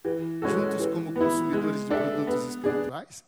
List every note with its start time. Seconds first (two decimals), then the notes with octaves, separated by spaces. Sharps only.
0.05 E3
0.42 G#3 C#4 F#4 A4
0.80 E3
1.16 B3 E4
1.53 G#3
1.90 D4 A4 E5
2.27 B3
2.64 D4 G#4